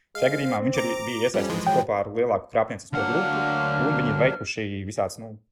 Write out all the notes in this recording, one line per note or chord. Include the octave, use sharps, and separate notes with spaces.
G#3 F5
C4
A#5 D6
F2 G3 C#4
E3 F3 G#3
F#3 G5
D2 F#3 A#3 D4 F#5 F6